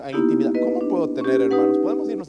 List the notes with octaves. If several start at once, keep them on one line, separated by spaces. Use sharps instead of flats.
A#3 B3 D#4 E4 G4
B4 D#5
D4
C#4 G4
D#4 G4 B4 F#5